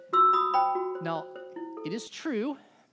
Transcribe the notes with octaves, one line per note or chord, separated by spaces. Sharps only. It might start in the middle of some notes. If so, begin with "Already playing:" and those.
Already playing: C5
F#4 C6 E6
F#4 B5 D#6
C5 G5 B5
F#4
C5
C5
C5
E4
A4